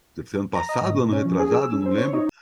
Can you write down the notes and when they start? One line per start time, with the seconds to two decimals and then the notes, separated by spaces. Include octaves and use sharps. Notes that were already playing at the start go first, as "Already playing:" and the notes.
0.55 A#5
0.69 D#5
0.81 G#2
0.93 B2
1.12 C#4
1.25 F3
1.39 G#4
1.54 E6
1.73 C#4
1.86 C5
1.98 C#5
2.13 D#4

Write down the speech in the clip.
ano passado, ano retrasado, não lembro,